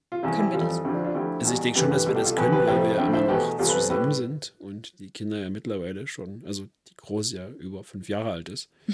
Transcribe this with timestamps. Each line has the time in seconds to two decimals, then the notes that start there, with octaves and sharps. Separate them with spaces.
0.12 F4
0.23 E2 C3 G3 E4
0.38 E4 G4
0.53 F2 E3 G3 F4 A4
0.84 D2 D3 F3 E4 G4
0.94 D4 F4
1.04 D4 F4
1.14 D2 D3 F3 A3 E4 G4
1.45 E2 B2 G3
1.75 G2 E3 A3 G4 B4
1.91 G4 B4
2.06 C2 B2 G3 A4
2.16 G4
2.25 F4 A4
2.37 E2 C3 F3 G4 B4
2.52 G4 B4
2.67 F2 C3 F3 A3 E5 G5
2.98 D2 D3 F3 E5 G5
3.13 C5 E5
3.28 E2 B2 A3 G4 B4
3.59 E2 C3 G3 F4 A4
3.69 B4
3.74 A4 C5
3.90 A2 G3 G4 B4